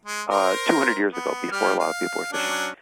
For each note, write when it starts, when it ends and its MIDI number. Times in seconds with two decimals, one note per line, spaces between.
0.06 0.22 56
0.30 1.00 70
0.30 1.00 72
0.30 1.00 82
1.11 1.51 59
1.52 1.75 55
1.52 1.75 67
1.52 1.75 89
1.79 2.28 77
2.32 2.69 54
2.32 2.69 61
2.32 2.69 62